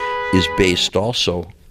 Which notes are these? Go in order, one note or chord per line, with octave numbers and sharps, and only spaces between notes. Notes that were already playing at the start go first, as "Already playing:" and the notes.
Already playing: G#4 B4
C#3 G3